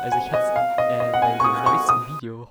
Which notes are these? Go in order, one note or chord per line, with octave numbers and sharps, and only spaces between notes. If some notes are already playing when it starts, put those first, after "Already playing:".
Already playing: F#5
G#5
D#5
F5
D#5
D#5
F#5
G#5
C#6
D#6
C#6
D#6